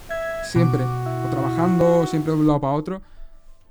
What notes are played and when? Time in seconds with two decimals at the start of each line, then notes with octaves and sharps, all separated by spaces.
0.11 E5 G#6
0.56 B2 F#4 D6
1.06 E4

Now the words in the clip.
siempre o trabajando, siempre de un lado para otro,